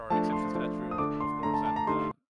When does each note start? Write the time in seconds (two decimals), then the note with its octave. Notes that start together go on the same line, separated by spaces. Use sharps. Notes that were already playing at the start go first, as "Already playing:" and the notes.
0.10 F3 A3 D4 A5
0.33 C6
0.55 F3 A3 D4
0.91 D#6
0.98 D3 A3 D4 D6
1.20 C6
1.43 D3 A3 D4 A#5
1.54 A5
1.65 A5
1.76 A#5
1.87 D3 A3 D#4 G4 C6